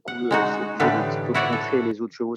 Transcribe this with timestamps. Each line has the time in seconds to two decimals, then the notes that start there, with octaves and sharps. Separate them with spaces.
0.08 F#5
0.31 G#3 D#4 F#4
0.80 A2 D3 E3 G3 D#4 B4
1.34 E4 F#4 C#5 D5 E5
1.53 A4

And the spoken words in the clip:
coup, je suis obligé d'un petit peu contrer les autres chevaux.